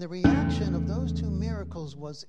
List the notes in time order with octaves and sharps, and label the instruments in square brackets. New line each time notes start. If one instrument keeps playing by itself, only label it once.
[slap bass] E2 C#3 A3 [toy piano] C#4